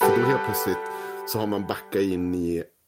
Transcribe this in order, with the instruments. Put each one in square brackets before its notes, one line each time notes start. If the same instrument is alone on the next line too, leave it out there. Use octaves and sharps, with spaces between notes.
[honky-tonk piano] G3 F#4 G4 A4 B4